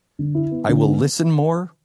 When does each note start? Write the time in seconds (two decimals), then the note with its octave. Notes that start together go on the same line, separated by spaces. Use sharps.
0.19 D3
0.35 E4
0.51 B3
0.69 D3
0.85 B3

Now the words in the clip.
I will listen more.